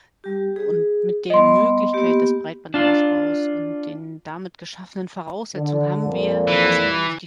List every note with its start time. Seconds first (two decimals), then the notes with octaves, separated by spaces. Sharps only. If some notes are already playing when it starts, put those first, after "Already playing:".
0.24 G3 G4
0.56 G#4
1.30 G3 B3 D#5 C6
1.93 A#3 B3 G4
2.74 D4 F4
5.55 D3
6.06 F2 A#2
6.47 E3